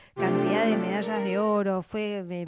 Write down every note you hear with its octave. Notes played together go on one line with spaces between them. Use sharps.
C3 F3 A3 D4 G4
A4
A#4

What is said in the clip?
cantidad de medallas de oro, fue